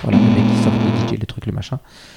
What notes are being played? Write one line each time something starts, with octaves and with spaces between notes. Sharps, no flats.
A#2 G#3 A#3 B3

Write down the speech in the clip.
Voilà, les mecs qui sortent, les DJ, les trucs, les machins.